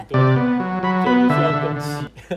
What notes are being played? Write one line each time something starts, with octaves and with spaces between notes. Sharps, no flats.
C3 D5
B3
F#3
F#3 B5
B3 B5
D3 E5
D3
D3